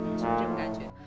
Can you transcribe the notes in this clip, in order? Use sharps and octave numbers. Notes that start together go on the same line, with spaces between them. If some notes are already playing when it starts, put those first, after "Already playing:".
Already playing: F3 A3 D#4
A#2
A2